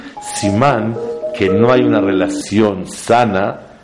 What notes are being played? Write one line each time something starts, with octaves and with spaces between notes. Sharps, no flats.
G#5
D#5
F4
A#4
D#5
A#4
D4
F4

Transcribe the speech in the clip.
Simán, que no hay una relación sana